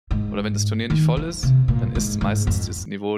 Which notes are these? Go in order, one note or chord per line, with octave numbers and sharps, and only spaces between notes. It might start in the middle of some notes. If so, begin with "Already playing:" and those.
G#2
D#3
F3
C3
A#2
G#2
G#2
F2